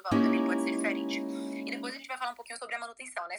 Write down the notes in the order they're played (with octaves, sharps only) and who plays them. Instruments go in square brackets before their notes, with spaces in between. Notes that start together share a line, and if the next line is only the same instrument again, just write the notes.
[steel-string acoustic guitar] G#3 A#3 C#4 D#4 E4 G4